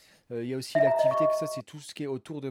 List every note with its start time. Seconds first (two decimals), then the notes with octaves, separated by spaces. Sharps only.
0.75 E5
0.87 A#5
0.99 D#5
1.11 C#6